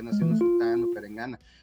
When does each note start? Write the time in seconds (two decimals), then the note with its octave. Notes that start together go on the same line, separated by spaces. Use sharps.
0.12 G#3
0.22 E3
0.31 A3
0.41 F4